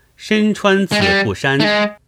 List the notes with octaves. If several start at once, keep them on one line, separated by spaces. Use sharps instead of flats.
G#3
G3
A3
G#3